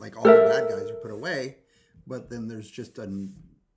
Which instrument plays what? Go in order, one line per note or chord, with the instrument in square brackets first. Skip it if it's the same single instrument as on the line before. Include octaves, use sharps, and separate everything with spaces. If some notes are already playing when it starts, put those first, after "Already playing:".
[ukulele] A4 A#4 E5